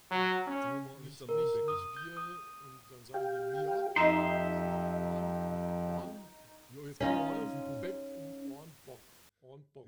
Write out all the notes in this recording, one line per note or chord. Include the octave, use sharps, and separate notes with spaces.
F#3
C#4
A#4
D#6
G6
D#6
G4 F5 G5
F2 D#4 G4 E5 C6
C#4 D#4 F4